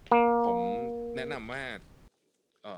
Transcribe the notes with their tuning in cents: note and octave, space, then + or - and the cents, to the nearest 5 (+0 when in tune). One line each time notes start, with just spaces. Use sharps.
A#3 +20